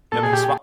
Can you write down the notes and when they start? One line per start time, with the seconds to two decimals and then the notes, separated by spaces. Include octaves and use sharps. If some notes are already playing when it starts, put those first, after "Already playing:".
0.12 A#2 A4
0.23 G#4
0.33 G4